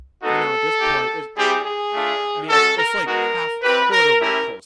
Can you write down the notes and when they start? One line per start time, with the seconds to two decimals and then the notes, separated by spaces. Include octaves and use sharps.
0.22 G#3 B3 D#4 F#4 A4
0.79 A#3 D#4 G4
1.36 G3 C4 E4 G4 G#4
1.64 G#4
1.93 A3 D4 F4
2.49 G#3 C#4 F#4 A4
2.78 A#4
3.06 G#3 B3 D#4 F#4 A#4
3.62 C4 E4 G4 B4
3.91 A#4
4.19 A3 C#4 E4 G4 A#4